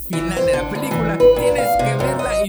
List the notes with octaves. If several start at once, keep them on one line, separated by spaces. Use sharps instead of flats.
E3
C5
D3
G2
E3
B4
A#2
F5
C3
F#2
D#5